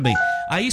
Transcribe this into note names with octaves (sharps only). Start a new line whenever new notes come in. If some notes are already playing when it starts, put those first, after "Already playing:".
G#5
F#5
F#6
F5